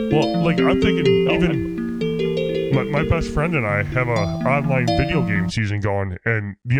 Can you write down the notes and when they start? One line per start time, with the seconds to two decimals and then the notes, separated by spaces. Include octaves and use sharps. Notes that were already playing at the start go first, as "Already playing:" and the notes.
Already playing: A3 A4 C5
0.11 E4
0.22 D5 F5
0.34 F3
0.58 C4 G4
0.82 F3 A4
1.05 F3 G4
1.30 E4
1.53 E4
1.78 A#3
2.01 E3 A4
2.19 G4 A#4
2.25 E3
2.37 A4 C5
2.49 E4
2.55 G4 A#4
2.73 G3 A4
2.96 A#3 G4 A#4
3.21 A#3
3.45 E4
3.69 D3
3.92 E4
4.16 E3 E5 G5
4.41 A#3
4.64 E3
4.88 E4 D5 F5
5.12 F3
5.35 F3